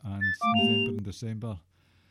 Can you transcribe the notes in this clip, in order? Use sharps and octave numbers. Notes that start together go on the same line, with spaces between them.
A6
G#3 A3 F5 D6
A#3 G4 F7